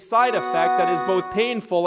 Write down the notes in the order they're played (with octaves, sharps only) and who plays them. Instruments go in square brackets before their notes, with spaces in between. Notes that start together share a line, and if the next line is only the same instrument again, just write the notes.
[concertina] B3 F#5 D#6 [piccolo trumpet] F#4